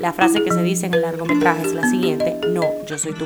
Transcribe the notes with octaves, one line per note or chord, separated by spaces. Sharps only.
E4
G#4
F3
B4
D4
A#4
G4
B3
G4
D#5
G#4
D#5